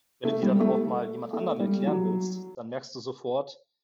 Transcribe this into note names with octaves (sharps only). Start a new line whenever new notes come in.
A3
G3
A3
A3
G3
F#3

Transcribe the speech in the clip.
wenn du die dann auch mal jemand anderem erklären willst, dann merkst du sofort,